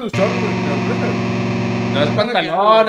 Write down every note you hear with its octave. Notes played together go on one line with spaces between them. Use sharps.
A#2 F#3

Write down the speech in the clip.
tus shorts, güey. ¿Me los prestas? No es pantalón,